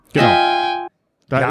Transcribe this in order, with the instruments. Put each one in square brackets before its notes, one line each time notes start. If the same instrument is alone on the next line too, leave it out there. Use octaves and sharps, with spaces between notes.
[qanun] F4 D#5 E5 [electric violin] G5 G#5